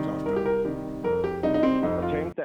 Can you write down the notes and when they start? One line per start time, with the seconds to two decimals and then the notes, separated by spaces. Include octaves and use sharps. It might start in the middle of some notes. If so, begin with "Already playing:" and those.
Already playing: C3 D#3 G3
0.26 C2 A#4
0.36 G4
0.46 A#4
0.65 C3 D#3 G3 G4
1.04 F2 A#4
1.24 G4
1.43 C3 G3 D#4
1.54 D#4
1.63 C4
1.83 F2 D#4
2.02 F4